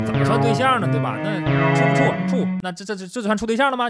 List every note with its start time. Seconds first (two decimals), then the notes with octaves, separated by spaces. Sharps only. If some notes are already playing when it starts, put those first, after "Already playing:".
Already playing: A2
0.14 C#3
0.81 C3
1.14 D#3
1.46 C#3 E3
2.14 F#3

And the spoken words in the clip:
怎么算对象呢？对吧？那处不处处？那这这这这算处对象了吗？